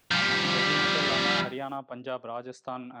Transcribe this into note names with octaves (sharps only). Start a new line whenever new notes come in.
F3 G3